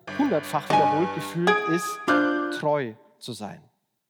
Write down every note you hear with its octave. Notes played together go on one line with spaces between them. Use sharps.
G1
G2 D4 D#5 G#5
G#4 D#6 G#6 D7
D4 F4 C5 D6 F#6 G6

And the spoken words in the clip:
hundertfach wiederholt gefühlt, ist treu zu sein.